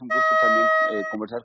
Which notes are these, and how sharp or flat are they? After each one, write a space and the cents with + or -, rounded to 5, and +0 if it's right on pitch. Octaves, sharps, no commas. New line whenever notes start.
D#5 +35